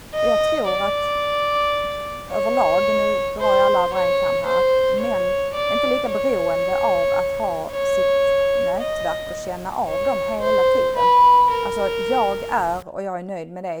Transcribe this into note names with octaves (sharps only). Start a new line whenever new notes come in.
D#5
D5
C#5
C5
C#5
C5
C#5
D5
C#5
C#5
D#5
C#5
C5
B4
A#4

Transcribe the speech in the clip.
Och jag tror att överlag, nu drar jag alla över en kam här, att män är inte lika beroende av att ha sitt nätverk och känna av dem hela tiden. Alltså jag är och jag är nöjd med det.